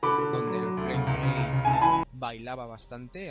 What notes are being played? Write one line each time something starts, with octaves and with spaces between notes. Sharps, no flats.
D3 B5 D6
D3
D3
F#3
F#3
D2
C#3
C#2
C#3
C#2
C#3
C#2 G#5
A5
E3 G#5 B5